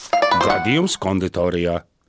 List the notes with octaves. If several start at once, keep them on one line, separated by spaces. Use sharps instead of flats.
F5
D5
B4
C5
F#5